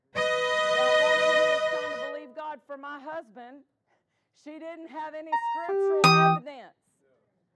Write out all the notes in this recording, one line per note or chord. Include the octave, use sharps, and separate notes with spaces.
B4 D#5
A#5
G4
E3 G4 G5 D#6